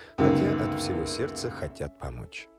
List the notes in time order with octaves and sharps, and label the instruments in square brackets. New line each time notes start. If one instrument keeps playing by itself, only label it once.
[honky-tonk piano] G1 C#2 F#2 A#2 D#3